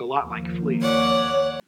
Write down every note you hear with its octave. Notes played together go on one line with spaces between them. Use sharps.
D#2 F3 A#3
C#5 D5 F#5